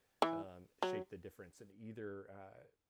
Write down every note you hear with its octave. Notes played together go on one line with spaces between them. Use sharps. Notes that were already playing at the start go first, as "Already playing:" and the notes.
E3
F#3